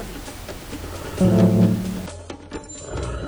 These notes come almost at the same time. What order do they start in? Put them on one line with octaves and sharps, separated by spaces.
F#3 A2 F3 A3